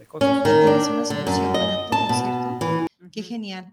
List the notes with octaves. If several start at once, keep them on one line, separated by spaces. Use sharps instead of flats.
C#4
D#3
D4
D3
F#2
D#5
A5
B2
E3